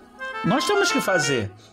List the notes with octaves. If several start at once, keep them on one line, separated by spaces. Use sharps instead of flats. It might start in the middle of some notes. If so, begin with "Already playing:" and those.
C5
A4
E4
C6
F5
A4
F#5
A#4